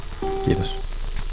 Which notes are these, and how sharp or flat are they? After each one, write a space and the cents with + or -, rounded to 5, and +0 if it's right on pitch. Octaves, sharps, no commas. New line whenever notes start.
G4 -20